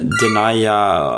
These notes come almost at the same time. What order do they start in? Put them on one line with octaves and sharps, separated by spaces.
F6 B6 D6 C#7